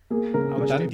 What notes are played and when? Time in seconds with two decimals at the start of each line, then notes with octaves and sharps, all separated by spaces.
0.10 A#3 G#4
0.34 C#3 A#4
0.58 C#3 G#4